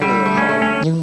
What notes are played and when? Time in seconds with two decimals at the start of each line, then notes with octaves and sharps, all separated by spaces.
0.02 D3 G3
0.25 A3
0.37 C#4
0.49 A3
0.62 C#4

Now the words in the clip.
lìa khổ. Nhưng